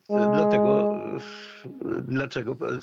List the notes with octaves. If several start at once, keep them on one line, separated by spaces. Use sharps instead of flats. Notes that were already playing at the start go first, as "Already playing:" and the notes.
G#3